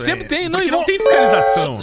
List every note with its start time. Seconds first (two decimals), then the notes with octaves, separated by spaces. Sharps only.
1.00 A4
1.06 C#5
1.12 F5
1.18 G5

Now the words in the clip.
Sempre É, tem, não, e não vão- tem fiscalização.